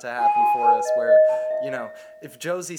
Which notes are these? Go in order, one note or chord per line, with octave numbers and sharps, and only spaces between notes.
F#4 G#5
F#4
B4
D#5
D#5
A5
E5
E5